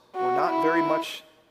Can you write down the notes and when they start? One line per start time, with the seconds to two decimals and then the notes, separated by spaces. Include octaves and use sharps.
0.16 F#4
0.50 E4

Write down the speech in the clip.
were not very much